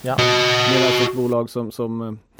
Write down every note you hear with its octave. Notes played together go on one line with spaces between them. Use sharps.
F#4 D#5